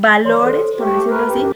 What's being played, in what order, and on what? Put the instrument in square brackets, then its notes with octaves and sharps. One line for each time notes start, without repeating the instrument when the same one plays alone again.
[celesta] C#5 D5 C6
A4 C5
[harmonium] A3 G4
A#4 B4
F#2 G4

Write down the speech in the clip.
valores, por decirlo así,